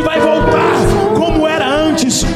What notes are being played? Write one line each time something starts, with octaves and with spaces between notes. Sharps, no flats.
A3 A#4 D5
F3
G4 A#4
A2
F4 A4
A2 F4
A3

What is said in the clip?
vai voltar como era antes.